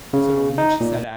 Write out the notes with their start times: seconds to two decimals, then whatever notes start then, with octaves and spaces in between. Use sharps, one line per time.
0.13 C#3
0.58 D#4
0.80 A#2